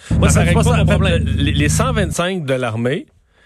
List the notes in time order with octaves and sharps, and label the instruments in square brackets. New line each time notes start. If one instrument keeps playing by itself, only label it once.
[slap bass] G#1 D#2 A2 F3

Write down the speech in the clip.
moi, En ça fait, règle pas mon fait, problème. les, les 125 de l'armée,